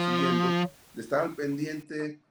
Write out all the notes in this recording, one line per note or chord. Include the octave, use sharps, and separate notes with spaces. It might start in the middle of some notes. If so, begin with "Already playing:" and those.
Already playing: F3